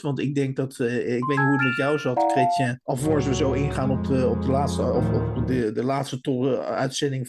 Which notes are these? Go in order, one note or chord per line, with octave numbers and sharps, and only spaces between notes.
C6
G#5 A5 E6 G#6
F6 A6 D7 E7 F7
E4 D5 F5 F#5 A#5
F5 A5
C#2 A2 F#3
F2 G#3
D2 A2 D#3 F3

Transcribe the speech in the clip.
Want ik denk dat, eh, ik weet niet hoe het met jou zat, Chrétien. Alvorens we zo ingaan op de, op de laatste, of op de, de laatste uitzending